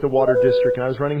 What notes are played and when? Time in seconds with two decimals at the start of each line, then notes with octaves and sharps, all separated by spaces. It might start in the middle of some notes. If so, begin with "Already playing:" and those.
0.17 G#4
0.25 D#5
0.33 B4